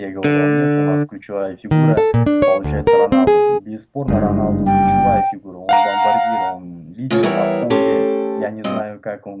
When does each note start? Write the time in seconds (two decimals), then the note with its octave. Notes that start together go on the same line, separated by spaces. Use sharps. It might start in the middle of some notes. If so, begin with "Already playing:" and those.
0.24 D3
1.71 D#3
1.97 A4
2.14 A#2
2.26 D4
2.42 C#5
2.64 D2
2.87 A#4
3.12 C4
3.27 G#4
4.08 F#1 G2 G#3 D#4
4.66 G3 G5
5.69 F5 F#5 A#5
7.10 A2 C#3 F3 F4 C#5
7.23 E3 G3 B3 E4 A#4 C#5
7.70 A3 C#4 G4 A4 C5
8.64 G2 B2 C4 D#5